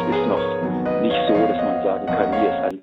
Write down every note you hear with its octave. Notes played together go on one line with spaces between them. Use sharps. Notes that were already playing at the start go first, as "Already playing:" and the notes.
Already playing: G#2 F3 B3 A#4 C#5
G#4 B4
A#4 C#5
F2 D#3 F#3 B3
B4 D#5
C#5 F5
D#5
F2 F3 B3 C#5 F5
D#5 F#5
F2 F3 A#3 C#4 D#5 F#5
F#5
C#5 F5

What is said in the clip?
ist noch nicht so, dass man sagen kann, hier ist ein